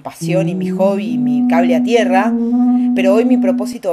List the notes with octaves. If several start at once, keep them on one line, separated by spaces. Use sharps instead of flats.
E3
F#3
G#3
B3
B3
A#3
B3
B3